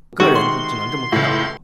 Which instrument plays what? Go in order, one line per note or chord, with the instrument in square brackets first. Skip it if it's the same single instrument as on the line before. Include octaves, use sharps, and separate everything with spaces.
[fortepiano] C3 D#3 G#3 [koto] F#4
[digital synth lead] C6
[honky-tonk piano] C#2 A2